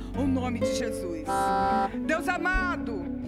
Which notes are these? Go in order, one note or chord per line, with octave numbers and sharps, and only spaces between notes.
F#2
A3 C#4 C5
G3 C4